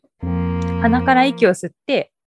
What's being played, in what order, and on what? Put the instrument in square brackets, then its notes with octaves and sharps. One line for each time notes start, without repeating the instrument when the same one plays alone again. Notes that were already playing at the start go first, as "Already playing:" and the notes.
[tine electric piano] F2 C4 [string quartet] F3 A#3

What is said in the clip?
鼻から息を吸って、